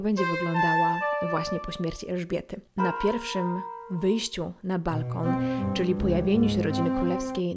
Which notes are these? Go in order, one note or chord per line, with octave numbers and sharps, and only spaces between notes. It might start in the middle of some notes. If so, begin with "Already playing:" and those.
C5
A5
D5
A#4 C5 B5
B2
C4
G2
C#2
G#2
C4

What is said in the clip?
będzie wyglądała właśnie po śmierci Elżbiety. Na pierwszym wyjściu na balkon, czyli pojawieniu się rodziny królewskiej